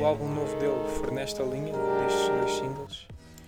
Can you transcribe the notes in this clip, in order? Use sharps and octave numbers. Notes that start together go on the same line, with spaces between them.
D#3 G#3 A4
F#3 D4 G4 A#4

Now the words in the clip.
o álbum novo dele for nesta linha, destes dois singles,